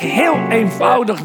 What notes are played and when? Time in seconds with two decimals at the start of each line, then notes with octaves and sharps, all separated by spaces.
0.03 C#4 F4 G4
0.17 A4 C#5 E5 F#5
0.34 C3 F#3 A#3
0.52 E5
0.80 B4 C#5 D5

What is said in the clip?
heel eenvoudig